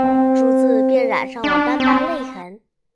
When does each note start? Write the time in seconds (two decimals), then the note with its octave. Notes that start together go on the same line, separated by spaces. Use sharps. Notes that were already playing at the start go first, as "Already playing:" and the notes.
Already playing: C4
1.44 D4
1.80 C4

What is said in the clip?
竹子便染上了斑斑泪痕。